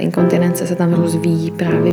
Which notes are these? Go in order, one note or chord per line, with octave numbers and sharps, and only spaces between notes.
C3 F3 C4 E4
G#2 E3 G#3
A#2 F3 G#3 E4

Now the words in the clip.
inkontinence se tam rozvíjí právě